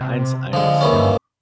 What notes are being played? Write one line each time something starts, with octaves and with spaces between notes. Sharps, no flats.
C3
D3 F3 G#3
D#2 E3 C#4
G2